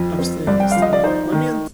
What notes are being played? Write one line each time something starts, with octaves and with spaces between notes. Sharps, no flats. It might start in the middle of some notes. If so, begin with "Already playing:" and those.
Already playing: F2 F3
C4
C2 D5
G5
F3 F5
D#5
D5
D#4 C5
D#3